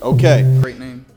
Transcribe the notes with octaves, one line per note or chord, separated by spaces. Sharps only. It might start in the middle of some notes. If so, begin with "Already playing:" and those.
A#2
C3